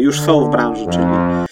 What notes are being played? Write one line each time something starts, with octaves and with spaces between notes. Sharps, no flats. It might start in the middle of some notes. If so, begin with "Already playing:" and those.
D3
F2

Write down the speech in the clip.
już są w branży, czyli